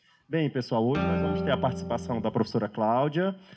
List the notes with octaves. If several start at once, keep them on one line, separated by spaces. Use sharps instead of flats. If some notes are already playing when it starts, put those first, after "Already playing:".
F2 G3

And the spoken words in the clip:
Bem, pessoal, hoje nós vamos ter a participação da professora Cláudia.